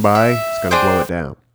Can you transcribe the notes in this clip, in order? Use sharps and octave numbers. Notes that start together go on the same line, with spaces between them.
E5
D4 G#4 C5 G5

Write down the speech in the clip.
by, it's going to blow it down.